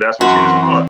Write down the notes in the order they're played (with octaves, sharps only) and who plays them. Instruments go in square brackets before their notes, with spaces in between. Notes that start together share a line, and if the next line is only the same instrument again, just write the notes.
[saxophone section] F#2 [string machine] E3 C4 [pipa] F#4 [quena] C6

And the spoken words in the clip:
that's what she installed.